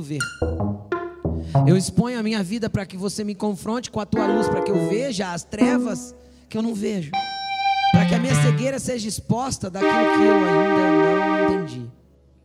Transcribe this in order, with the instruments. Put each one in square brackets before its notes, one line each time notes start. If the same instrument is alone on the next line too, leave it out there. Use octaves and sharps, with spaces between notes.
[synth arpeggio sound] F6
E2
G#2
F4
E2
C#3
[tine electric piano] B3 [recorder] D4 [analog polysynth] F4
[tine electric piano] G#4 A#4 B4
[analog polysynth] E3 [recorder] E5
[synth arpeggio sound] B3
[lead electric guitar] G5
F3
D3
[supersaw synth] D#4 G4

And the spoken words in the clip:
ver. Eu exponho a minha vida para que você me confronte com a tua luz, para que eu veja as trevas que eu não vejo para que a minha cegueira seja exposta daquilo que eu ainda não entendi,